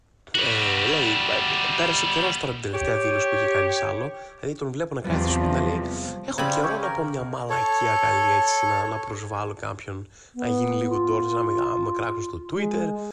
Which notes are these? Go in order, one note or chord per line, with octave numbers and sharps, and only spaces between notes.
G3 F#4
G4 C#5
E2 C3 F3 G3 B3
C#3 G3 C4 B5
G4 C#5
A#4
A4 C#5
B3
F4
G#3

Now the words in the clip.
Ε, λέει, ε, πέρασε καιρός τώρα από την τελευταία δήλωση που είχε κάνει σ' άλλο. Δηλαδή τον βλέπω να κάθεται στο σπίτι να λέει: Έχω καιρό να πω μια μαλακία καλή έτσι, να, να προσβάλλω κάποιον, να γίνει λίγο ντόρση, να με, με κράξουν στο Twitter,